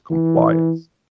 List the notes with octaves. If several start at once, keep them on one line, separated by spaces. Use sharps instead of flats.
E3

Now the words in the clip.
compliance.